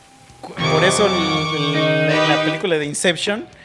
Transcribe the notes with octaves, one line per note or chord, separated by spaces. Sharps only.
F2 C3 D#3 C#6 D6
F#3
D#3
D#4
G4 B4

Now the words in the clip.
por eso el- el- en la película de Inception